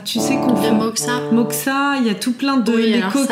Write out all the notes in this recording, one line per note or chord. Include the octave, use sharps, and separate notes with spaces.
F2 A2 D3
D3